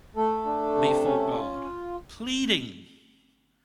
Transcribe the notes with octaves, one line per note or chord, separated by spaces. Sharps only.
A3 A4
D4
C3
C#4
F4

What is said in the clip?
before God, pleading